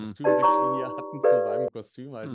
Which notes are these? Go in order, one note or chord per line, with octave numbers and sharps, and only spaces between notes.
D#4 F4 G4 B4 D5 A5
E4 C#5 A#5 C#6
G4 A4 B4 D5 F5